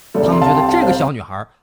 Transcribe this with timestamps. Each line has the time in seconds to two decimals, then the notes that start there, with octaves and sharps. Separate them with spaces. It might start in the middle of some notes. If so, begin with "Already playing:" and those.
0.14 C2 C3 G3 A4 D5
0.32 C6
0.41 F5 A5
0.55 G5 C6
0.68 F5 A5
0.82 C5 F5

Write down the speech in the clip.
他们觉得这个小女孩